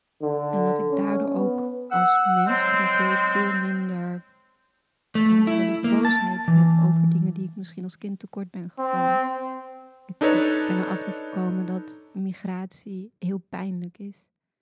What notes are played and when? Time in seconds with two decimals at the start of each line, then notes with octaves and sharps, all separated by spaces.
0.22 D3
0.91 C#4
1.34 B3
1.90 F#5 E6
2.47 F#3 G#3 C4
5.15 A3
5.47 E4
5.84 A#3
6.05 A5
6.48 E3
8.79 C4
10.21 D4 D#4 A4 B4 C#5